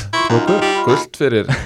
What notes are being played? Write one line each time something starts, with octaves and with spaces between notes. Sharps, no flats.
E4 F4 C6 C#6
F#2 D#4 F4 D#5
G3
G3
F4 D#5 B5
D#2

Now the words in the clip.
tvö gull guld fyrir